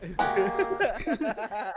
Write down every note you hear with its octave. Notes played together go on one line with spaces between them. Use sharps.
G#3 A#3 F#4 G4 G#5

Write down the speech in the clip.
Este.